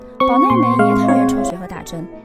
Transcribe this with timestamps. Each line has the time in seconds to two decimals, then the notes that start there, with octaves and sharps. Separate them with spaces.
0.20 C4 C#6
0.50 A#2 C6
0.79 G#3 F5
1.08 C4 C#5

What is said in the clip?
宝奈美也讨厌抽血和打针，